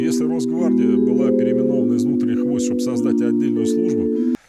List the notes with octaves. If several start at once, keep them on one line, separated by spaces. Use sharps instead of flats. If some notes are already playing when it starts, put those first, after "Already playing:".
Already playing: B3 E4 G4
G#3 B3 E4 F#4
G4
G#4
C5
B3 D4 F4
B4
A#3 D4 F4
A4
B3 E4